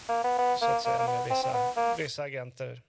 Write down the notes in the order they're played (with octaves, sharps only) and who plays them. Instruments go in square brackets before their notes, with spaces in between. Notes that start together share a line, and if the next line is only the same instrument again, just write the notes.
[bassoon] A#3
B3
B3
A#3
A#3
A#3
B3
C4
C4
B3
A#3